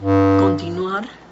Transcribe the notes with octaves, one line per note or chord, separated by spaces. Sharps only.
G2